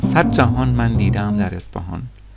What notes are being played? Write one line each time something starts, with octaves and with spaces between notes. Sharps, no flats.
B2 G3 C4
G#1 A2 A#3 C#4
F#2 B3
B1
B1 F2 B2 G#3
G#3